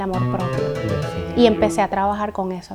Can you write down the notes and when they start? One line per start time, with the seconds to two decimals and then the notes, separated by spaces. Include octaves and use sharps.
0.13 B2
0.40 C3
0.53 E3
0.58 D3
0.75 E3
0.89 D3
1.02 E3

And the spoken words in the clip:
amor propio. Y empecé a trabajar con eso